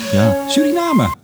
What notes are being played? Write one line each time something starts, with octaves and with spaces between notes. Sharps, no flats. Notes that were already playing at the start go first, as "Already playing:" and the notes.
Already playing: C#5
C#4
C#5
C6